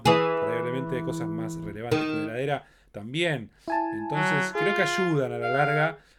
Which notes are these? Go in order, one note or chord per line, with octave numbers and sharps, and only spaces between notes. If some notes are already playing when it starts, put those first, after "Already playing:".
E3 G#4
D#3
E4 G#5 A5
F#3
F4 G#4
F5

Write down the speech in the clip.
Pero probablemente cosas más relevantes que una heladera también. Entonces, creo que ayudan a la larga,